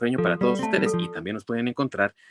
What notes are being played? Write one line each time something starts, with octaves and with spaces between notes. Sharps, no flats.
F3 A4
G3 D5
C4
A3 A5
G3
A4
F3